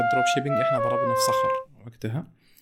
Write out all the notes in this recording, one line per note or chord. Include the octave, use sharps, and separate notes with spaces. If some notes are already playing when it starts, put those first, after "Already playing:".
Already playing: F5
E5
C#5
C5